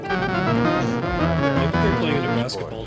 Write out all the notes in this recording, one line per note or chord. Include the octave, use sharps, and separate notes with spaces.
F#3 G4
G4
F#3
F4
A#2 E4
F3 D#4
A#2
F3
E2 D#4
C#3 C#4
E2 C4
E2 B3
A#2
F3
A#2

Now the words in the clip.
How about that? I like that they're playing in a basketball